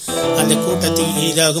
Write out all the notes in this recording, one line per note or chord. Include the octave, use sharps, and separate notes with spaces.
E2 C4
E4
C3 E3 D4
A2
E3
F#2
E3
G2 D4
D3